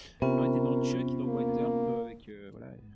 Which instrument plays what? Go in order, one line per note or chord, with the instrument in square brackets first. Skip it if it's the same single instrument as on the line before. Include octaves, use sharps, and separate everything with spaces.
[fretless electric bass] C3 [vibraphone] B3 C#4 F4 [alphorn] A#4
[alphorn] A#3